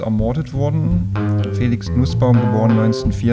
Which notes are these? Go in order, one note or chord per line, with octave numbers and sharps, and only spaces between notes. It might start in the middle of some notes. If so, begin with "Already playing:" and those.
B2
A2
G2
G#2
G2
G2
E2
A#2
B2
C3
G2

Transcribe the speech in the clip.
ermordet worden. Felix Nussbaum, geboren 1904